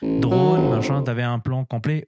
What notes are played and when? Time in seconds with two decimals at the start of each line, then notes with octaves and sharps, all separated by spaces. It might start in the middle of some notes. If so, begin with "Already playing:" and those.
0.02 A1
0.31 F#3
0.56 G1
0.78 F2